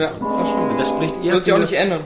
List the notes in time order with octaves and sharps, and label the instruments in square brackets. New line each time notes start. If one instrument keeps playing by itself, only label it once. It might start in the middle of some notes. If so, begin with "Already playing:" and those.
[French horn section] G2 G#3 [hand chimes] A3 C4 B5